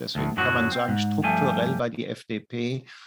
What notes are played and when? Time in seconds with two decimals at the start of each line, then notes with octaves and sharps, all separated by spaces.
0.15 D2 A2
0.37 F#2 A2 D3 F#3 F#4
0.72 C4
0.88 G#2
1.23 G2 F3 G3 A3 G#5